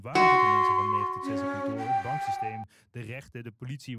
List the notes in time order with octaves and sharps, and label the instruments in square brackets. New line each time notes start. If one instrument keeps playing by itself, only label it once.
[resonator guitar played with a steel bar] F#4 [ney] C6
[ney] C#4
G5